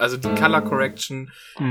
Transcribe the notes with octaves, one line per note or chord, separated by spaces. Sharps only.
G#2 A3